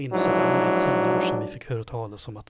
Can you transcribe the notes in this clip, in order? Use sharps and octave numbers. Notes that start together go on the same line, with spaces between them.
G#2 F3 F#3 D4 E4